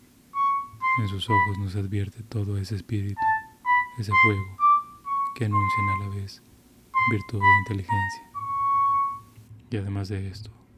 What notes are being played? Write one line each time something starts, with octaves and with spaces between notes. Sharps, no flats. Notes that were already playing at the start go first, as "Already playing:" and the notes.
C#6
C6
B5
A5
B5
C6
D6
C#6
C6
C6
B5
A#5
C#6